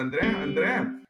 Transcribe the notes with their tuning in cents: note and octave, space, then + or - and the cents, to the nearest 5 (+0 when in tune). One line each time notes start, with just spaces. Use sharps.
G3 +0 C4 +0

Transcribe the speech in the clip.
André. André,